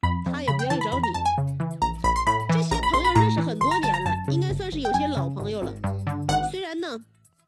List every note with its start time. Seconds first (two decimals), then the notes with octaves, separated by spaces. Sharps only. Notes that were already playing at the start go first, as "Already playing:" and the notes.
0.03 F2 B5
0.26 F2
0.48 C#3 B5
0.59 G5
0.70 E3 A5
0.81 B5
0.92 F2 B5
1.03 A#5
1.14 F2 A5
1.25 G#5
1.38 C#3
1.60 E3
1.82 A#1 A#5
2.04 A#1 B5
2.16 C6
2.27 A2 B5
2.49 E3
2.71 A#1 A#5
2.83 B5
2.93 A#1 C6
3.04 B5
3.15 A2 A#5
3.38 E3
3.60 G1 C6
3.71 A#5
3.83 G1 A5
3.94 A#5
4.06 F#2 A5
4.28 C#3
4.50 G1
4.72 G1
4.85 G5
4.94 F#2 G#5
5.17 C#3
5.39 G#1
5.62 G#1
5.84 G2
6.07 D3
6.28 G#1 F#5